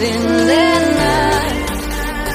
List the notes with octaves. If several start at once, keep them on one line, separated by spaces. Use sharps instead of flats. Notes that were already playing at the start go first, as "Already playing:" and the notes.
E4
G4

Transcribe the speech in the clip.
in der Nacht.